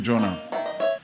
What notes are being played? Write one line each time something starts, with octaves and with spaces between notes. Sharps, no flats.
A#3 D#4
D#3 E5
D#5
C#5 E5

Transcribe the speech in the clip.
Jonah.